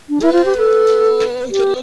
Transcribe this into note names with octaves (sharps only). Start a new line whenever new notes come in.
D4
E4
F4
G4
A4
G4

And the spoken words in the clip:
Oh, y te lo